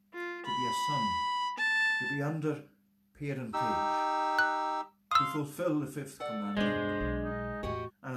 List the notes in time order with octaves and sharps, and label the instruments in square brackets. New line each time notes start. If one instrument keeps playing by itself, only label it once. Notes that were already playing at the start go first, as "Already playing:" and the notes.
[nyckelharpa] F4
B5
A5
[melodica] D#4 G4 E6
[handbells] F#6
[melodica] F5 C6 [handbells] D#6 E6
[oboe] A4 [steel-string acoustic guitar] D5 F#5
[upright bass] D2 G2 [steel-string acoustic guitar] B2 D4 [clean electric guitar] G#3 [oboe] C5
[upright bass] B1
[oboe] D#4
[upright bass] E2 A2 [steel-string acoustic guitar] F#4 G4 D#5 [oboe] C#6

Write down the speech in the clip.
to be a son, to be under parentage, to fulfill the fifth commandment. And